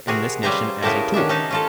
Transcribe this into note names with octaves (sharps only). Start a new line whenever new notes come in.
C3 F#4 G#4 A#4
C#3 G3 B4 C5 G#5 A#5
C#3 B3 E4 G4 A4 A#4
D#3 C#4 D4 E5
C#4 D#4 A5
C#4 F4 A4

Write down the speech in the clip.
and this nation as a tool.